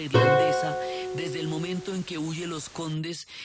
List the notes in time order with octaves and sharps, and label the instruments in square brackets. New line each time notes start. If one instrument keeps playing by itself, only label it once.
[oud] F#4 C5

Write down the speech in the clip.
irlandesa desde el momento en que huye los condes,